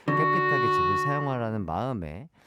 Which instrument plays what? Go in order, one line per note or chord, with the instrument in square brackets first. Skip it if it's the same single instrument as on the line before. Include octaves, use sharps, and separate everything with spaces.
[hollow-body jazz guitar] D3 [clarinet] F#4